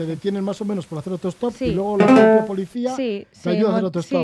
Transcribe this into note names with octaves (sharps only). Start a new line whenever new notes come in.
G#3
C4
A3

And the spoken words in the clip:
viaje". detienen más o menos por hacer autostop Sí. y luego la propia policía Sí, te ayuda a hacer autostop.